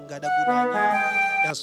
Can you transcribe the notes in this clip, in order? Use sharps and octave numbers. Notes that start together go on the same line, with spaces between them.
F#5
B3
G#3
G5